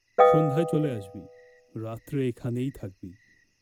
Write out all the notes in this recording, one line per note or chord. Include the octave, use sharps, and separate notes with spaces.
B4 D#5 F5 G5 D#6